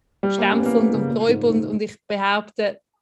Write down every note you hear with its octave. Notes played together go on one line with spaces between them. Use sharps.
G3
A#3
C#4
B3
A#3
B3
C#3
A#2
G#2
G#2